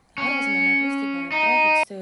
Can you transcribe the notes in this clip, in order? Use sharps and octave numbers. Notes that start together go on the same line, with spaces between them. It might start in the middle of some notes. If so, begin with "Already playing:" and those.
C#4
D#4